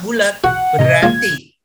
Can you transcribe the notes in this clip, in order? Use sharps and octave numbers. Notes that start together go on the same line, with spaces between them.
F#4 F#5
A2 C3 D#5 A#5
G#3 A#3 F4 G#6